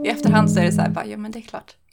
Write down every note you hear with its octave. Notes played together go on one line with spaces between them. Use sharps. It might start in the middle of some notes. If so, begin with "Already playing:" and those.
Already playing: D4 D5
G#2 E3 G#3